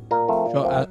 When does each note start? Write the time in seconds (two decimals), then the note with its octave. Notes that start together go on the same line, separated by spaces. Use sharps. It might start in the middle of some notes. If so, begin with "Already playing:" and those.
0.11 A#2 A#4
0.28 F3 A3 C4
0.46 A#2
0.64 F3 A3 C4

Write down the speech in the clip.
Yo a-